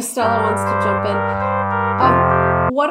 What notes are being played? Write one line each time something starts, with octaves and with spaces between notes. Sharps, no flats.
G2 G3 A#4
C5
A#4
C5
A#4
F2 C3 F3 F4
G4